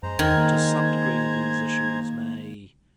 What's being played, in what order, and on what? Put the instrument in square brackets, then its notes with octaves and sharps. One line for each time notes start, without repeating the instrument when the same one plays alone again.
[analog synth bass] F#2 [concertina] G#3 C5 A#5
[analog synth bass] E2 [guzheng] D#3 [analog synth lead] G#6
[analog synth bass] A#3